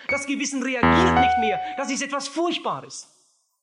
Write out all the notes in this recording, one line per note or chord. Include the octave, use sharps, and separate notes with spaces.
C#7
E2
F#5